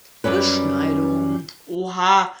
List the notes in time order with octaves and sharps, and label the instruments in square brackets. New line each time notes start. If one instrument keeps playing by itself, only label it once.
[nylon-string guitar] F#2 G3 C#4 B4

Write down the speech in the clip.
Beschneidung. Oha.